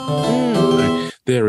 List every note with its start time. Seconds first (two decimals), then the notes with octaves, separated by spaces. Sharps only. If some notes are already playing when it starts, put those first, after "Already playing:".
Already playing: C4
0.08 D3
0.18 C5
0.23 E4 A4
0.54 E2 G4 C5
0.71 G5
0.79 C5 E5